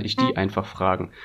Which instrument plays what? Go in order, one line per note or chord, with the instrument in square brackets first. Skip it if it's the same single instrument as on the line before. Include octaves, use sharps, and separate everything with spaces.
[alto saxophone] C4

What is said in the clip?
ich die einfach fragen.